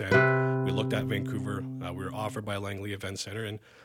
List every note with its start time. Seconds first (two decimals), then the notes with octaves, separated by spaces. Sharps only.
0.11 C3 B4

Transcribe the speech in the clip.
And we looked at Vancouver. Uh, we were offered by Langley Event Center, and